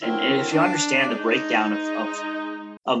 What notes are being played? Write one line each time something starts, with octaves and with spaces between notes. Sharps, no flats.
D3 F#3 A3 C4 E4 A#4
D4
G#3 D#4